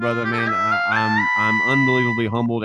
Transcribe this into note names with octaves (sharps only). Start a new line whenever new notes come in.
F4
G4
A4
G4
E5
F5
G5
A5
B5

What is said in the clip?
brother. Man, I, I'm I'm unbelievably humbled